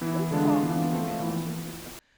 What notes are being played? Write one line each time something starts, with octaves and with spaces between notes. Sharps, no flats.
E3 B3 E4
D3 G#3 D4 F4
E3 B3 D4 F4
F3 A3 C4 F4
E3 B3 E4